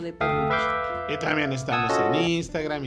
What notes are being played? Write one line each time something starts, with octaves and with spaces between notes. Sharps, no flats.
D2 A4 E5 F5 G5 D#6
B4 E5 F5 D6 G6
F#5 A5 D#6 E6 G#6
C#4 F4 F#4 A4 D#5